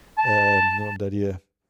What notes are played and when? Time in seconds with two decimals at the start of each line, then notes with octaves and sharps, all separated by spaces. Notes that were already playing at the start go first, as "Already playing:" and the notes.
0.18 A5